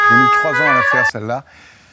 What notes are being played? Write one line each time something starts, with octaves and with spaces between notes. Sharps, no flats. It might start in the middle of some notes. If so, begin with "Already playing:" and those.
Already playing: G#4
B4
D5
C#5
A5